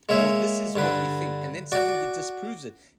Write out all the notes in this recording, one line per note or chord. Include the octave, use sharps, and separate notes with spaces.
G#3 A#3 C#5 E5
G2 D3 B4
F#4 D5